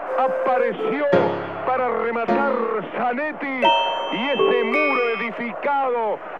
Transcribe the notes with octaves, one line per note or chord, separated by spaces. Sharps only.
C5
A4
G#2 C#3 F3 G#3 A#4 C#5
A3 A#3 C#4 F4
C#5 E5 A#5 E7 G7
G4 A4 C#6
D6 C#7 D#7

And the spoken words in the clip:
apareció para rematar Zanetti y ese muro edificado